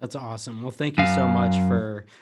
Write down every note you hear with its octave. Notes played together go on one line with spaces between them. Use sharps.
F#2 F5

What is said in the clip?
That's awesome. Well, thank you so much for